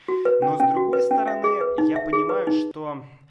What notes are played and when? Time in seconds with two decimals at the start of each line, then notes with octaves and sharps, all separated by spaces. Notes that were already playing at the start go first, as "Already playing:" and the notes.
0.08 F#4
0.25 B4
0.42 C#4
0.60 C#4
0.77 F#4
0.93 B4
1.11 C#4
1.28 E5
1.44 G#4
1.61 B4
1.78 D#4
1.96 E5
2.13 G#4
2.29 B4
2.47 D#4